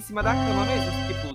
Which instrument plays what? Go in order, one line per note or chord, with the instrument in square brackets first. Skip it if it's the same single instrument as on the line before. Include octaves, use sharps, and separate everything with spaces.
[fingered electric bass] G1 G2 C#3 [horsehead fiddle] C4 [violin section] C#5 E5 G6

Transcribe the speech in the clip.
cima da cama mesmo, tipo,